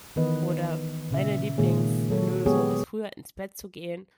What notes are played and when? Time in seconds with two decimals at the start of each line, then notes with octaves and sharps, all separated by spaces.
0.16 D#3 E3 B3 B4 D#5
1.10 A#2 C#3 E5
1.58 A#2 D#3 G#3 A#3 G#4 C#5
2.10 F#3 A4 C#5
2.46 G#3 B3 G4 G#4 C#5